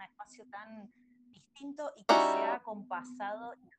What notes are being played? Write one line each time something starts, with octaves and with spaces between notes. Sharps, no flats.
G3 C#4 D#4 E4 F#4